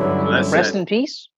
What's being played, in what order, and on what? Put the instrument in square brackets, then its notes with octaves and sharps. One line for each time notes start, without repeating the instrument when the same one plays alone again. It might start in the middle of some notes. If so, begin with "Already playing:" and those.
Already playing: [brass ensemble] G2 D3 F#3 C#4 E4